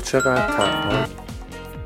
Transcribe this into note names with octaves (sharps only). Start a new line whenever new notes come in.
F6
G#3 E5
D4
D#3 A3 A#4 F#7
C3 F#3 A3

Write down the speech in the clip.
چقدر تنهایی؟